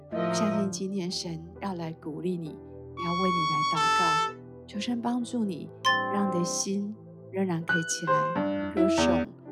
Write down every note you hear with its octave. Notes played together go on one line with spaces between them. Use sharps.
A2 F3 A#4 D#5 E5
C#6
A4
G2 C4 C6 A6
F#6
C5
G2
E4
E2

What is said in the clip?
我相信今天神要来鼓励你，也要为你来祷告，求神帮助你，让你的心仍然可以起来歌颂，